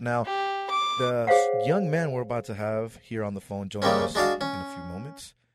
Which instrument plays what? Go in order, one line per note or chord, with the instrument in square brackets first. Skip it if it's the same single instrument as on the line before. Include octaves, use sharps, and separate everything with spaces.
[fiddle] G4
D6
[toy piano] G#4 C5 C#5 F5 F#5
[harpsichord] C#3 G3 G#3 A#3 C4 C#4
G#3 D4 F#4 F5
C#4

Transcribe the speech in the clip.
Now, the young man we're about to have here on the phone joining us in a few moments.